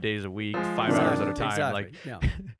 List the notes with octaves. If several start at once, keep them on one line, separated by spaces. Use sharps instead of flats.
F3 G#3
F2 C3 D#3 D4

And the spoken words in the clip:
days a week, five hours at a time, Exactly, like yeah.